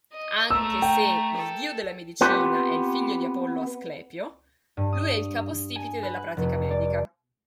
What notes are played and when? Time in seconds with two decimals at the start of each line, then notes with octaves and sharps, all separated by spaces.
0.12 D#5
0.50 A3 A#5 E6
0.82 G5
1.36 A4
2.21 B3 C4 F4 G4 B4
4.77 G2
4.93 D#6
5.76 G#5
6.03 B4
6.37 F1
6.71 D5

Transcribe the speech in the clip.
anche se il dio della medicina è il figlio di Apollo Asclepio, lui è il capostipite della pratica medica.